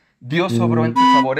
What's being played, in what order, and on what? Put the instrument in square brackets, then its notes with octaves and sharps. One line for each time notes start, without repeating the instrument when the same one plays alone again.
[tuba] A#2
[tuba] C4 [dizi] B5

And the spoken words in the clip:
Dios obró en tu favor.